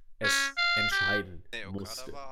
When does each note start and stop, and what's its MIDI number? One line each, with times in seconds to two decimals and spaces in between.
0.23 0.47 61
0.57 0.87 77
0.91 1.17 67